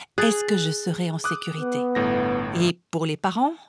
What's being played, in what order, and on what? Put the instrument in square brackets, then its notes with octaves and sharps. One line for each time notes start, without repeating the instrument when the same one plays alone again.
[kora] G#4 [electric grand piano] F#6 A6
[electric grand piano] D6 D#6 F#6
[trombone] B3
[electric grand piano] G1 A2 A#6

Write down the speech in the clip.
Est-ce que je serai en sécurité? Et pour les parents,